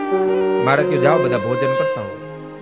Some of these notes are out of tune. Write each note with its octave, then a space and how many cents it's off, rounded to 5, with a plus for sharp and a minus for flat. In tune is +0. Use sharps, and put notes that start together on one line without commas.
F#3 +40
F#3 -40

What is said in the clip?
મહારાજ કહ્યું જાઓ બધા ભોજન કરતા હો.